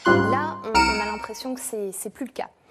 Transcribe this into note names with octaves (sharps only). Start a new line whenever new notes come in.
G#2 C#3 G3 F4 C6 F#6
C2 A#5 F6 C#7 D7 E7